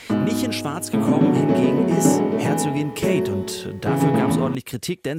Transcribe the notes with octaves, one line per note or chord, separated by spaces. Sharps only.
G#2 B2
A2 C#3
B2 D3
D3 F#3
E3 G#3
F#3 A3
G#3 B3
F#3 A3
E3 G#3
D3 F#3
G#3
A3
E3 G#3
F#3 A3
C#3 E3
C#3 E3
A2 C#3
E2